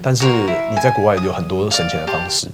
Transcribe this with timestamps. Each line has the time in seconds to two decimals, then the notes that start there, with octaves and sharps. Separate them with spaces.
0.20 F#4 A#4 C6
0.47 E4
0.77 G#5
1.17 D#6
1.71 D5 F5
2.07 G4 A5 C6